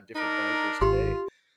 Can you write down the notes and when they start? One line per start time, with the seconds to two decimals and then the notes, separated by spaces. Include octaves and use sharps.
0.15 D4 D#4 A#4
0.81 G#1 F4 G4 C6